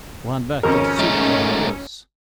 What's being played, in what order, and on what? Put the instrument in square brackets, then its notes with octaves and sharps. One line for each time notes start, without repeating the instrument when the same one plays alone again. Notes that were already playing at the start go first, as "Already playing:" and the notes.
[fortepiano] G#1 F2 A#4 [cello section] C#4
[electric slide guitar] G#3 A3 D#4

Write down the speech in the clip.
och han verkar supernervös.